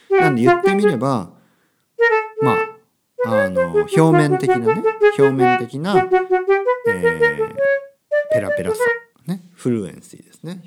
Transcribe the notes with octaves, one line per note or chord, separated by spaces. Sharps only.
G4
F#4
F4
G4
G#4
A#4
A4
A4
B4
C5
C#5
C5
G#4
G4
F4
F#4
F#4
A4
A4
G#4
G#4
F#4
F#4
F#4
F#4
G4
B4
A#4
A#4
A#4
A4
C#5
D5
D#5
D5
A4
B4
A#4